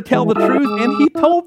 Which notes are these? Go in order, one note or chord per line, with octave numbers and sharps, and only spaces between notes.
E3 G#3
G3 E4 F4 A4 D#5 E5
G#3 D6 E6
E4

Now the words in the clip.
tell the truth, and he told